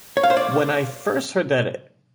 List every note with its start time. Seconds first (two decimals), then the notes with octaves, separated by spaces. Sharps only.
0.17 C#5
0.23 F5
0.30 C5
0.37 D5